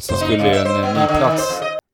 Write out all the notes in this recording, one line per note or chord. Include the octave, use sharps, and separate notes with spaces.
C5
D#4
C#3
E5
C5
B3
D3
D3
D#3
C5
F2
D#5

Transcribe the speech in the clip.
Så skulle ju en eh, ny plats